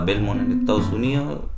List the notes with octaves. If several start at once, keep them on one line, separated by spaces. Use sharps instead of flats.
A1
B3 C4
F#2 E3 A3 C#4
C3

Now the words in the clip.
Belmont en Estados Unidos